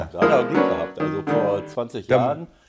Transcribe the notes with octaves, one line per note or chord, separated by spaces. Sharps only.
F3 G#3 A#3 E4 A#4 D#6
F#3 A#3 C#4 D4 B4
D#3
D3 D#3 G3